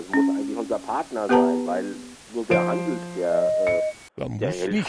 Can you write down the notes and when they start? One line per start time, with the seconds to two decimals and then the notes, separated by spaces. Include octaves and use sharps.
0.14 C#4
1.29 B3 G4 B4 F#5 A5 A#5
2.50 F3 C5 D7
3.30 D#5
3.67 C#7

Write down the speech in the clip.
Es muss eigentlich unser Partner sein, weil nur wer handelt, der, äh, ja, der hält nicht.